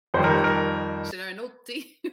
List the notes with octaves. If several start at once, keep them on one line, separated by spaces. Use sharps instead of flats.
F2 D#3 G3 C5
A#4
A#4